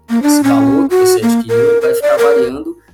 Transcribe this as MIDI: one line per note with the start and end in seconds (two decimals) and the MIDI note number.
0.10 0.22 58
0.23 0.42 62
0.44 0.86 61
0.90 1.16 66
1.22 1.40 58
1.49 1.78 70
1.82 2.01 70
2.02 2.15 74
2.18 2.42 70